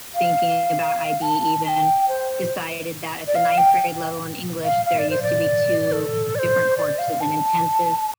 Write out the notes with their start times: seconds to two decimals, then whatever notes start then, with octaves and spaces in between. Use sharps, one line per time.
0.15 F5
1.22 A5
1.65 A5
1.68 G5
2.08 C5
3.27 D5
3.35 F5
3.58 G5
4.64 F5
4.86 F5
4.98 D5
5.10 C5
5.22 D5
5.92 A4
6.35 D5
6.39 C5
6.77 D5
6.99 F5
7.21 A5